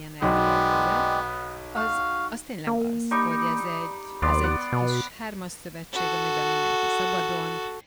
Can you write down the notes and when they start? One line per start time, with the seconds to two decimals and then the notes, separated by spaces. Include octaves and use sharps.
0.22 B1 F#3 G#3 B3 C4 D5
1.76 F#4 F5
2.67 A#3
3.11 G3 D#4 C#6
4.22 D#2 B3 D5 C6
4.44 F#5
4.73 B2
5.94 F#4 A4